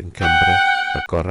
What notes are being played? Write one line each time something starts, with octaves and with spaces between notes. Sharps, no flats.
F#5 G5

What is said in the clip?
yn Cembre, ragor